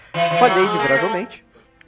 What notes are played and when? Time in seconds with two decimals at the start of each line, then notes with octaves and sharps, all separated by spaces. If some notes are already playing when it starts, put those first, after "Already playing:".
0.14 E3
0.31 E3
0.47 F#3
0.63 G#3
0.79 A#3
0.95 A3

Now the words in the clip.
Falhei miseravelmente.